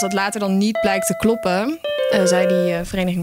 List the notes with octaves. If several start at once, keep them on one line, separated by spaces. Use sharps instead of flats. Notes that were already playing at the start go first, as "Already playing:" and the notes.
Already playing: F5
E5
D5
C5
A#4
C5
D5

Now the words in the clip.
dat later dan niet blijkt te kloppen. Uh, zei die uh, Vereniging